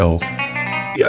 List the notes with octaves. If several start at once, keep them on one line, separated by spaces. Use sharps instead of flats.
B1 C4
C#4
B1
D4
G3
D#4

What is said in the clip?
auch. Ja,